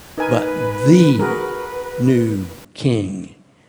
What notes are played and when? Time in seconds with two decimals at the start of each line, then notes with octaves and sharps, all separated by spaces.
0.18 D#4 A#4 B4 G#5
1.19 F#4 G#4 A#4 B4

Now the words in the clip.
but the new king